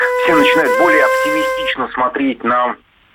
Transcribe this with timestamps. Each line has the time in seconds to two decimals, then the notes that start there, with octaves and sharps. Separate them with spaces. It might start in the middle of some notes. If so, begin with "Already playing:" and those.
Already playing: B4
0.65 B4
0.74 C5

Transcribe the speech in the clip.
все начинают более оптимистично смотреть на